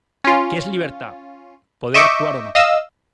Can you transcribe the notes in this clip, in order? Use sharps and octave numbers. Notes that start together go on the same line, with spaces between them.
C#4 F4
D#5 E5 C#6 D6 G6
D#5 F5 E6